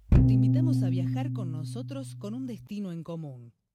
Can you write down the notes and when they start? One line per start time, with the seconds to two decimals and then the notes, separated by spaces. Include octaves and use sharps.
0.12 B2 C4